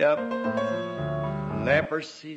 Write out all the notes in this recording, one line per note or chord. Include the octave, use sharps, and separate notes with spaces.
A#3 C5
C5
A2 C5
C#5
F3
D2
G3
F#2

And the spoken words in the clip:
up. Leprosy